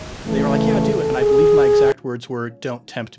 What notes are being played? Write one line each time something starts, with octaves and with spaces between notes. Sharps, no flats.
C#3 E3 A3
A4
G#4